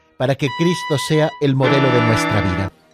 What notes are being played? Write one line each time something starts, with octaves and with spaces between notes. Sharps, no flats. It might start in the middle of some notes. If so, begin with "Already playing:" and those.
B5
E3 D4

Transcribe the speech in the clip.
para que Cristo sea el modelo de nuestra vida